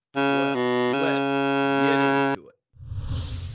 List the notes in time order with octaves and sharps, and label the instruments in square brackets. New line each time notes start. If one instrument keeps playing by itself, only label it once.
[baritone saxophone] C#3
B2
C#3